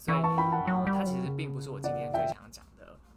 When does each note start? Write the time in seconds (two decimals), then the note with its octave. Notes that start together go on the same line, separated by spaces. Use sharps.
0.08 E3 C#6 E6
0.24 A5 C#6
0.38 G5 B5
0.52 F#5 A5
0.67 F#3
0.87 G3
1.06 F#3
1.26 C#3
1.84 D5 F#5
2.14 E5 G5